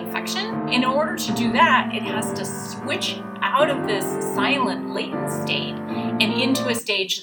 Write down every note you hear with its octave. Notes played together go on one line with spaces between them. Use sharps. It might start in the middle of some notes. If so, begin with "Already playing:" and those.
Already playing: A1 A2 F3 A3 C5
D#2 D#3 A3
C2 A#2 A3
A1 G2 D3 G3
A1 A2 G3
G1 F2 D#3 G3 F4
G4
A4
F1 F2 C3 G3
G1 G2 D3 F3 A3 D5
A#1 A#2 F3 A3
A#4
C5
D5